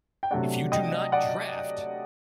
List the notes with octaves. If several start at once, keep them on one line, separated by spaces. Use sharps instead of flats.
G5
C3 F#3 A3 D4 D5 F#5
D#5 G5
D5 F#5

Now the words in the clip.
if you do not draft